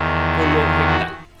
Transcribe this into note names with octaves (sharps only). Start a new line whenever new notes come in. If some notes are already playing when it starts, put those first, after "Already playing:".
Already playing: E2 D#3
F#4
F#4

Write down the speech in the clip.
colorectal.